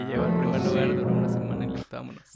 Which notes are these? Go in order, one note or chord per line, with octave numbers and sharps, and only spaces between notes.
D#2 A#2 F3 F#3 A3
F#1 C2 G#2 F#3
F1 A#1 F2 G#2 B2
C2 G#2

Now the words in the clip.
y llegó al primer pues lugar, sí. duró una semana y listo, vámonos.